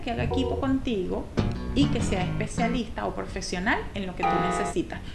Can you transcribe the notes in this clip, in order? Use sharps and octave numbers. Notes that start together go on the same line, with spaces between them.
F2 C#3
E2 F#4 A#4 B4
A2
G2 A#2 D3 F#3
B1 B2
E1 D3 A3 C#4
E1 E2 G#3
G#1 D#3
F3 A3
E3 F#3 G#4 A4 F5 G5 G#5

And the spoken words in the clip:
que haga equipo contigo y que sea especialista o profesional en lo que tú necesitas.